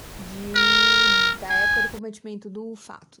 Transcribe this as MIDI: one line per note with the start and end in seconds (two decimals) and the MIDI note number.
0.56 1.32 70
1.49 1.85 80